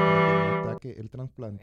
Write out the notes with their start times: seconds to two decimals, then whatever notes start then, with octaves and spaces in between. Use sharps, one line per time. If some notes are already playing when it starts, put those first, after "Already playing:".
Already playing: E3 G3